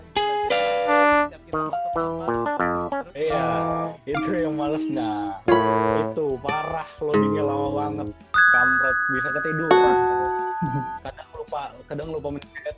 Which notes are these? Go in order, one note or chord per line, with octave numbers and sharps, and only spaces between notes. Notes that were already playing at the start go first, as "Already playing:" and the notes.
G#4
B4 D5 F5
D4
D#3
F5
E3
A#2
D4
F2
C#4
F2 E3 G#3 D#4 F5 G5 D6
D#4 F5 D6
A2 F4 A#4 C#5 B5 B6
D5
G#2
D#6 F#6 G#6
F#4 A5